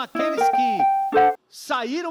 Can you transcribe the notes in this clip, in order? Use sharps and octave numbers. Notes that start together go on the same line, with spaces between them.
E4 D#5
A#4 G5
G5
G5
D4 A4 C5 F#5